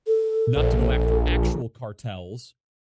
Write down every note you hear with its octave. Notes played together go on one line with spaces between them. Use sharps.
A4
A#1 A4